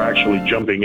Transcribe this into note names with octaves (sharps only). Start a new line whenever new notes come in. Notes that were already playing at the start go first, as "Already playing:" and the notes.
Already playing: G2 D3 A3 C4 D5
F5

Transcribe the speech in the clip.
actually jumping